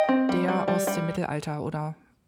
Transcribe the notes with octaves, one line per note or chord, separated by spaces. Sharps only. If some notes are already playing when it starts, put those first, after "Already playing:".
Already playing: D#5 G5
C4
G3
G3
G3
G3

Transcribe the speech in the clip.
der aus dem Mittelalter oder